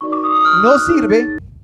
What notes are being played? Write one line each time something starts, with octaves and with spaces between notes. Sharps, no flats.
D#4 F#4 A#4 D5 C#6
D6
D#6
D#6
F6
F#6
D#4 G#4 C#5
A6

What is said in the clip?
No sirve,